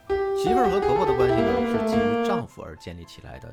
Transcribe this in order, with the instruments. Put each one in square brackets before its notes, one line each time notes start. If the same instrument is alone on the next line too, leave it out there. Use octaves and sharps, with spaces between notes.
[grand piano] G4
F#4
G4
G#4
A4
G4
G4
E4
A#3
B3
A#3
A3
A#3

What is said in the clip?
媳妇儿和婆婆的关系呢，是基于丈夫而建立起来的。